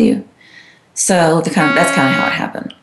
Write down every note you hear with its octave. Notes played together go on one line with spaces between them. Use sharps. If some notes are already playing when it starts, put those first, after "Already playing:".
C#4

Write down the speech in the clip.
you. So the kind of, that's kind of how it happened.